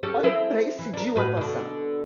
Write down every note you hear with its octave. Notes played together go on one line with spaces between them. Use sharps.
C#4 G4 A4
C4 E4 G#4
E3
D4 A#4
A2 F#4 B4
B2 D3